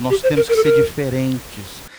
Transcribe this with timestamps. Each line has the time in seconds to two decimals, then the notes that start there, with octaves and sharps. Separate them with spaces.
0.10 G4
0.23 C5
0.36 A#4
0.49 A#4
0.56 A4
0.64 A#4